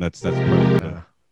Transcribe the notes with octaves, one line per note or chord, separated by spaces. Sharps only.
C3 F3 G#3 G4 A#4